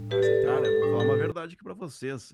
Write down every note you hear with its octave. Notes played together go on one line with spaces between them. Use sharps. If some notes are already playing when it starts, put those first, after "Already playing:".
Already playing: A2 G3 D4
G4 B4
A4 D5
A4
A4
A2 G3 D4
A4